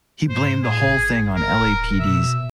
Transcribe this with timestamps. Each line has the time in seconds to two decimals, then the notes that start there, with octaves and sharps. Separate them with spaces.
0.29 G#2 C5
0.63 A2 G#4
0.87 G#1
1.36 A#4
1.61 D1
2.00 B2 E5